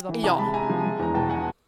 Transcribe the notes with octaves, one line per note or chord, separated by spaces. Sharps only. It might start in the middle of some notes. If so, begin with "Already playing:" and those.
Already playing: G5
E3
C3 G#5 A#5
G#3 A5 B5
C3 G#5 A#5
F3
G#3
E2 A#5
B2 G5 A5
B2 F#5 G#5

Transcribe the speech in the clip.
var barn? Ja. Mm.